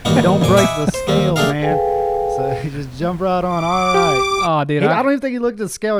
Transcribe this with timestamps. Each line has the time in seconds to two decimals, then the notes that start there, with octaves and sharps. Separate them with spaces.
0.05 A1 G2 D#3 A#3 D#4 F#4
0.42 F2 A#2 G#5 D6
0.57 D#5 E5 F#5 G#5 B5 D6
0.94 C5
1.07 D#2 A#3 C4
1.36 A3 D4 G4 G#4 A#4 F5
1.61 G#4 A4 B4 F5 G5 G#5
3.46 D6
3.94 G4